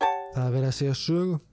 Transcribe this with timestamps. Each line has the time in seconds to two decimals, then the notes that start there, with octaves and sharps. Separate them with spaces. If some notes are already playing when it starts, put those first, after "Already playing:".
0.01 G4 C#5 F#5 A5